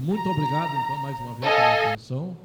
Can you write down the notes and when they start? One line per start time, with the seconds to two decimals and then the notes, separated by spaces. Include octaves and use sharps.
0.14 A#5
1.44 A4 D#5 F5 G#5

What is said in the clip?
Muito obrigado, então, mais uma vez pela atenção.